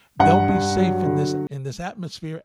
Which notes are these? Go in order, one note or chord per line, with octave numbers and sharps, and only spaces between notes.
G2 F#5
G2
F#3
D3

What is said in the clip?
They'll be safe in this in this atmosphere.